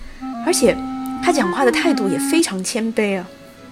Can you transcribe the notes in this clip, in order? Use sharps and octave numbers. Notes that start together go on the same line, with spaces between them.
C4
A#3
C4
C#4
F4
F#4
D#4
C#4
C4
C#4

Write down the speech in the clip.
而且他讲话的态度也非常谦卑啊。